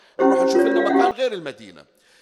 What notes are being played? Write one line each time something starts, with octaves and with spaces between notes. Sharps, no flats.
C#4 E4 G4 C5
F4 A#4 C#5
F5
C#4 E4 G4 E5 F#5